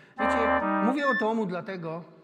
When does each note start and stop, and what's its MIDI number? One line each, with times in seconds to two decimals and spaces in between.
0.18 0.58 39
0.18 0.58 60
0.18 0.58 74
0.60 0.89 55
0.60 0.89 63
0.98 1.20 93